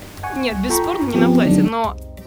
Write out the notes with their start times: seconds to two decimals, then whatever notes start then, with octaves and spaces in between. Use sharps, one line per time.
0.23 F#5 G#5 C#6
0.69 F4 A4 G5 A#5 B5 C#6
1.14 F3 B3 C4 G4 G#4
1.45 D3 F#3 G#3 D4 D#4